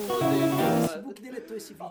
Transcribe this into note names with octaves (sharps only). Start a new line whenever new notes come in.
F#4
C#3 E4
E4
F#4
E3 A#3 D4 G4